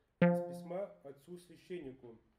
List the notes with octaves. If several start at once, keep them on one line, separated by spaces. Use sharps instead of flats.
F3